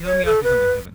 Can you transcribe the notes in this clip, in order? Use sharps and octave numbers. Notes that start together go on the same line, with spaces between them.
C#5
A4
B4